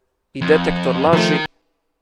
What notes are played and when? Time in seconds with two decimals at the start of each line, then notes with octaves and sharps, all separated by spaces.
0.41 F2
1.13 D#3 F3 A3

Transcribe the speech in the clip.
i detektor laži,